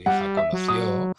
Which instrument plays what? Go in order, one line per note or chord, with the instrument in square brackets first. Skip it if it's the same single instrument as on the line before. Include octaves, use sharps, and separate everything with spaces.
[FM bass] G3 [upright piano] F#5
[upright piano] E5
[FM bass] F#3
[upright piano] D#6